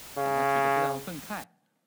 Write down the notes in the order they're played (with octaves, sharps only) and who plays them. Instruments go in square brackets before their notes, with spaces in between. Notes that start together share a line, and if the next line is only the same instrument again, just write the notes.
[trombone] C#3